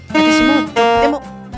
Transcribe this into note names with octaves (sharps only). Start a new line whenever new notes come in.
D#4
A#3